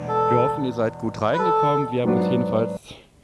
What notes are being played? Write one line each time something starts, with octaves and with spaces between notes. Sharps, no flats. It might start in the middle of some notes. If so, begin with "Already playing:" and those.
Already playing: E2 B2 G#3 B3 D4
A4
B4
A4
G#2 F#3 B3 D4 F#4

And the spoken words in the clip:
Wir hoffen, ihr seid gut reingekommen. Wir haben uns jedenfalls